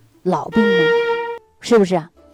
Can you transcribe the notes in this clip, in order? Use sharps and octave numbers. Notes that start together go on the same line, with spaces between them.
A#4